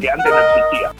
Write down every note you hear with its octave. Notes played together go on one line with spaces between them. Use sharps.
F#5
A#4
D#5